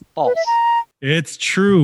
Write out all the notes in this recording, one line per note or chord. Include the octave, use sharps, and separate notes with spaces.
B4
E5
A#5